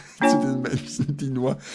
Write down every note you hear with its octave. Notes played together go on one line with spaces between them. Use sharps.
A#3 D4 F4 C#5 G#5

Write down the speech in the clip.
zu den Menschen, die nur